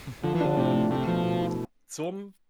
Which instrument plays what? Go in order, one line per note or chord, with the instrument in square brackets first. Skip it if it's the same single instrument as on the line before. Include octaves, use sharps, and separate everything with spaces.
[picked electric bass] D3 [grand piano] F3
[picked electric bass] E3
[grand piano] D4
[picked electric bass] D3
[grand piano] A2 [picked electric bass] C3
[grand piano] A3
[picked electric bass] C3 [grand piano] A3
[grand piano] B2 [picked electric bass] F3
[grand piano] B2
E4